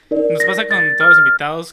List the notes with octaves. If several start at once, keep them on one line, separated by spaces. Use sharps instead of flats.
D#4 A#4 D5
A#6
A6
F6